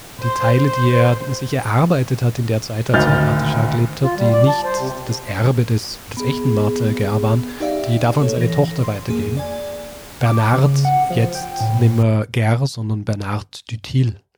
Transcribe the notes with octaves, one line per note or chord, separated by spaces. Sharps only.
C5
C5
G#1 D2 D#5 F6 G6 A6
F4
G3
D5
A5
C5
C3
B3 G#4
D#4 G4 D5 E5 F5 G5
A#3 A4 C#5
E3 A#6
C6
F2 A#3 G#4
D5 G#5
D6
C#3
F#5
F3
G5
A2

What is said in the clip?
Die Teile, die er sich erarbeitet hat in der Zeit, als er in Artischar gelebt hat, die nicht das Erbe des, des echten Martin Guerre waren, die darf er an seine Tochter weitergeben. Bernard jetzt nicht mehr Guerre, sondern Bernard Dutil.